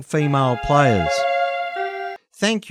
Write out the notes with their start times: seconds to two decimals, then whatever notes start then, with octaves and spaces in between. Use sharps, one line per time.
0.20 G#4 F5
1.06 C#5
1.76 G4